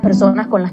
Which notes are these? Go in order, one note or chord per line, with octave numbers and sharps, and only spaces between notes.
G3 B3 D4